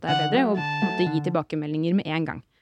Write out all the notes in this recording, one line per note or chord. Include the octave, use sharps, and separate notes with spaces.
D3 F#5
F#3 A3
D3 A5
F#3 A3
D3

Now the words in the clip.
det er bedre, og måtte gi tilbakemeldinger med en gang.